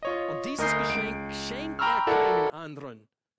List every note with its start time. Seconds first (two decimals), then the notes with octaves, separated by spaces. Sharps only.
0.03 F4 C#5 D#5
0.58 D2 A#4 D#5 D#6 G6 C7
0.89 C#2 D7
1.79 G5 A#5 B5 C#6 E6 F6
2.07 E4 F#4 A4 A#4 D5 F#5